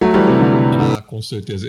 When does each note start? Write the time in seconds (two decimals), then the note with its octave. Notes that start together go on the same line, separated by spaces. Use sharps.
0.01 F#3 A3
0.14 E3 G3
0.27 C3 E3
0.40 D3
0.53 C3
0.80 D3